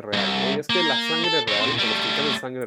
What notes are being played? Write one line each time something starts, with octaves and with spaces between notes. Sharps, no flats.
C2 G#2
A#3
A4
C4 C#5
A#2 C4
G3 A3